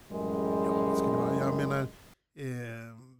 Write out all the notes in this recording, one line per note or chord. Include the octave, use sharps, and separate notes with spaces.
A1 F#2 G3 G#3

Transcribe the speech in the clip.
Ja, vad ska det vara? Jag menar, eh,